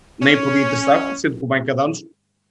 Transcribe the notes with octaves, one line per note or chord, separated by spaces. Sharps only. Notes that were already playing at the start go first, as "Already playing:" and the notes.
C#4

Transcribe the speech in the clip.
nem podia interessar, sendo que o Mike Downs